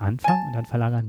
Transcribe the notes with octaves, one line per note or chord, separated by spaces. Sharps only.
G#5 A5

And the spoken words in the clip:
Anfang, und dann verlagern